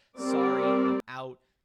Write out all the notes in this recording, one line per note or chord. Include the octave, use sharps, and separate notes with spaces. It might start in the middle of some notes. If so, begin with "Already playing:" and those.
G3 C4 A#4 D5